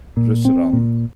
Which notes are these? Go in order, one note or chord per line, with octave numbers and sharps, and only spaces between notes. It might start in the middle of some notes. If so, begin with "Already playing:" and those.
A#2
C4
A#2